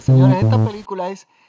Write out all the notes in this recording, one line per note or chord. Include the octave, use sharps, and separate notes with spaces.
C3
A2